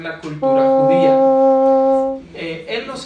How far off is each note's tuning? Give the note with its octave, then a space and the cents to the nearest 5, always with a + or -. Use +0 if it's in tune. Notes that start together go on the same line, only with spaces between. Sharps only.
C4 +35